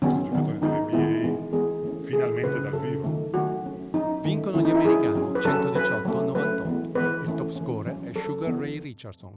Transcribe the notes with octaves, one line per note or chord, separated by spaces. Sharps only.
D#3 F#3 B3 C#4
D#3 F#3 B3
D#3 G#3 B3 D#4
D#3 G#3 B3 E4
E3 G#3 B3
E3 G#3 B3 G#4
E3 A3 C#4
E3 A3 C#4 G#4
C#3 F#3 C#4 B4
C#3 F#3 C#4 A4
D#3 F#3 A3
D#3 F#3 A3 F#4
F#3 C#4
F#3 C#4 D#4
D#3 A3 C#4
D#3 A3 C#4 E4
D#4
E4
F#3 C#4 G#4
F#3 C#4
B4
F#3 C#4 A4
F#3 C#4 B4
F#3 A3 C#4
F#3 A3 C#4 B4
E3 G#3 B3
E3 G#3 B3 B4
E3 A3 C#4
E3 A3 C#4
F#3 C#4
F#3 C#4 A4
E3 B3